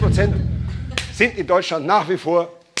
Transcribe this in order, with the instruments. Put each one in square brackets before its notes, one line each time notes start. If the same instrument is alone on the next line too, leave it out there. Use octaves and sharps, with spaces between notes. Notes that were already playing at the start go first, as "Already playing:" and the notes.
[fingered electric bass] B1 E2 A2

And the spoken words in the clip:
Prozent sind in Deutschland nach wie vor